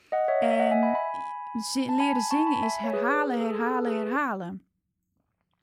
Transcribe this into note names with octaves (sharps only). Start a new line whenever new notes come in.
D#5 F#5
C#5 E5
E5
D#5 F#5
E5 G#5
G#5 B5
G#5 B5
A5
G#5 B5
G#5 B5
A5 C#6
G#5 B5
E5 G#5
C#5
G#4 B4
A4
G#4
A4
G#4 B4